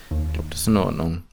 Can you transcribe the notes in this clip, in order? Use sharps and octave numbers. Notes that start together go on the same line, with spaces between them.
D#2